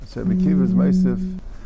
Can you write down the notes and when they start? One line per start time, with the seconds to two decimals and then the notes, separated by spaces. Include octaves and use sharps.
0.25 F#3
0.68 F#3